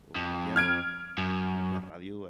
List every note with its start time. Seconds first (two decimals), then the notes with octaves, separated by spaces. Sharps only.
0.15 F2
0.56 F6 G#6 D7
1.18 F#2